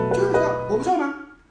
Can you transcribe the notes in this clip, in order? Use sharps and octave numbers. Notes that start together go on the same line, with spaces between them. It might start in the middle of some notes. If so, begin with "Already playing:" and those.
Already playing: B2 F#3 A3 A4 B4
B4
B4 D#5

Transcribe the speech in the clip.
就是说，我不知道吗？